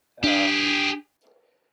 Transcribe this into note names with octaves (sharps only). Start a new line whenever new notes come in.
D4 G4 G#4